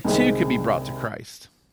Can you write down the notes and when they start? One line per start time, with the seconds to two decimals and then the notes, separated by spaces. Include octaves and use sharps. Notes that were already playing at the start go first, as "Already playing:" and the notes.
0.04 C2 C3 D#3 G#3 C4